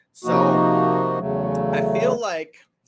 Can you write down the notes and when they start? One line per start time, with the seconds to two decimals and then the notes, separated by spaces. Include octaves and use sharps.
0.24 C3 F3 A#3 D#4 F#4
1.18 E2 C#3 F#3 A3